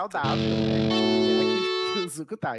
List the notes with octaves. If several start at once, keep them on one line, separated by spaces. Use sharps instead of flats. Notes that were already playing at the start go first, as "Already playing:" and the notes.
F#2 A2 C#3
F#4 A4